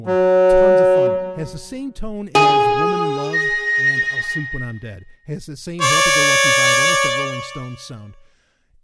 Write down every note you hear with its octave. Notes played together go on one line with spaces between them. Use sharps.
F#3
G#4
A#6
C#5 D5